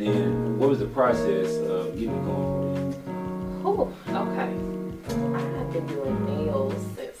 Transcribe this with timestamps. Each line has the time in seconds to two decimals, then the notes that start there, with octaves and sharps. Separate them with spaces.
0.06 B2 A#3 D#4 G#4 D#5
1.05 E3 A#3 D#4 A#4 C#5
2.06 F#2 C#3 F#3 C#4 G#4
3.06 D#3 F#3 C#4
4.06 D#3 F#3 A#3 E4
5.06 D#2 C#3 E3 A#3
6.07 G#2 D#3 F#3 B3